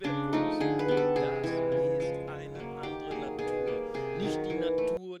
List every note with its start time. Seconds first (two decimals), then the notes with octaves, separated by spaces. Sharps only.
0.04 C#3 D4
0.33 F3 A3 D#4
0.60 D3 G#4
0.79 B4
0.88 G3 B3
0.97 A4
1.16 C3 G#4
1.44 E3 G#3
1.72 C#3
2.00 F3 G#3
2.27 C#3
2.55 F#3 A#3
2.83 D#3 G4
3.11 F#3 A#3 G#4
3.39 B2 G#4
3.66 G3 A#3
3.94 C3 G#4
4.22 D#3 F#3
4.50 E3
4.78 A3